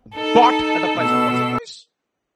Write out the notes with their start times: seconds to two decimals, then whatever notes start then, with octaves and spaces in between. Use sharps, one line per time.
0.15 D#4 A4
0.99 B2 A4 E6